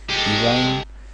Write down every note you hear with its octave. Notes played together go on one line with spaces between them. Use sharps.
G#3 G4 A4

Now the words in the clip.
Ivain,